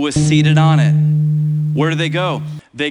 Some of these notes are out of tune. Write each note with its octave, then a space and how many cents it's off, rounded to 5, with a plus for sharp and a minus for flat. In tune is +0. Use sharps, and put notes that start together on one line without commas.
D#3 -45